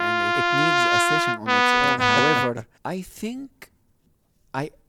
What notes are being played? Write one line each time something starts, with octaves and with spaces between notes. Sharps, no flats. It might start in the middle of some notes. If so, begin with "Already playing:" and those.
Already playing: F4
B3
B3